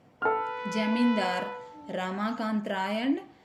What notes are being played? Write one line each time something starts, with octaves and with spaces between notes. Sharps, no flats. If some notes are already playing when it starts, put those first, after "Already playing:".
A4 B4 F6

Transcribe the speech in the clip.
జమీందార్ రమాకాంత్ రాయ్ అండ్